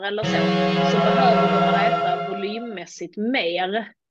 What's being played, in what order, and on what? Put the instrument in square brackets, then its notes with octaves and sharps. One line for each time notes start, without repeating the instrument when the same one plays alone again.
[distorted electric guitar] E3 [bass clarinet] F#3 [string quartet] G#4 C5 C#5 [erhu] F5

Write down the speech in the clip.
eller så, så behöver du äta volymmässigt mer